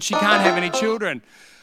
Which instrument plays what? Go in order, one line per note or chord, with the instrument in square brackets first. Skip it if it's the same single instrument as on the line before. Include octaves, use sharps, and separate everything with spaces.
[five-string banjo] D4 D#4
B3 D4 G#4 F5
F4 A4 E5 F5 G5
C4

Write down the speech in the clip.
She can't have any children.